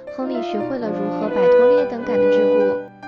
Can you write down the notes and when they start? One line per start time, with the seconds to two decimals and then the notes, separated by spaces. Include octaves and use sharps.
0.21 D#4 F4
0.81 F3 D4
1.28 B3 E4 B4
1.99 G2 G#3 D4 B4